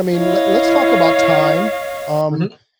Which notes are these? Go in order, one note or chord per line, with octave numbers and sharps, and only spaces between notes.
E4 C#5 D#5 F5